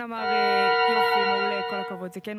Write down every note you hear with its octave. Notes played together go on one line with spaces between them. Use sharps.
A#4 F#5 B5 F6